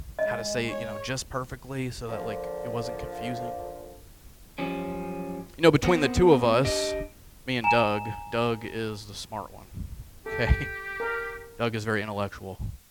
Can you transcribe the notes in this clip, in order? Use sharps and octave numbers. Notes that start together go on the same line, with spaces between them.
G#3 D#5
C#5
A#2 D3 F3
F#2 F3 G3 C#4
B3 C4 A#4 C5 F#5
D4 G4 D#5
G#5 A#5 E7
G4 A4
A#4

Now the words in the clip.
how to say it, you know, just perfectly so that like it wasn't confusing. You know, between the two of us, me and Doug, Doug is the smart one. Okay? Doug is very intellectual.